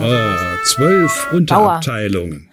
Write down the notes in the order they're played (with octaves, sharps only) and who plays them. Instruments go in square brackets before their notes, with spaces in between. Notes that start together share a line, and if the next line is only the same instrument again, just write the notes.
[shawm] A4 [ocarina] D#6
[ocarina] E6
[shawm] E5
[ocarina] C#6
[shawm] C#4 [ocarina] D5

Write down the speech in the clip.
oh, zwölf Unterabteilungen.